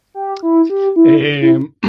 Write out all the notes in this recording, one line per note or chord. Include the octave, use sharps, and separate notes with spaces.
G4
E4
G4
E4
E4